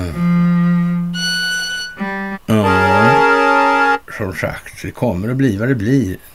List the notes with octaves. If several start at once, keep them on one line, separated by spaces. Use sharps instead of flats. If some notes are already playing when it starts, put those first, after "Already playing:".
F3
F#6
G3
C#4 G#4 A#4 A5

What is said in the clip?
Mm. ja, som sagt, det kommer att bli vad det blir.